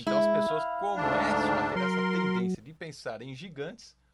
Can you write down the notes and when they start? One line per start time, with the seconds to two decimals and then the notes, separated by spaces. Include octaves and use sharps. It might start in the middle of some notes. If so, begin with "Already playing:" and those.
0.07 G#3 E4
0.49 F5
0.96 D2 G#2 D4
1.75 F#3 A#4 C6